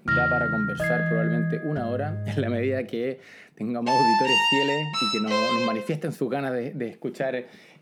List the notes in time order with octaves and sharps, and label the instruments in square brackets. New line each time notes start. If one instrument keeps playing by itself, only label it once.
[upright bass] E2 C#3 [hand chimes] F6 A#6
[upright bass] E3 [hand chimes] D#5 G#6 C7
[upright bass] G#2
[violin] A5
A#5
E6
C5